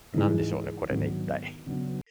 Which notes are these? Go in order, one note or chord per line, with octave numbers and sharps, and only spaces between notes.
G#2 E3 G#3
G#2 D#3 F#3 B3 D4
C#3 F#3 B3 D4